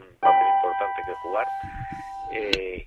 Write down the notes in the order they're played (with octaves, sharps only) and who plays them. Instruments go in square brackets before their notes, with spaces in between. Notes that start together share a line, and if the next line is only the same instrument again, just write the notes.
[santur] G5 B5